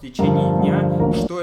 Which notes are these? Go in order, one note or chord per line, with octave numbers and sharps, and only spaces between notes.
G2 D3 F3 A#4
G2 D3 F3
A1 A2 F#3 A#3 D4 A#4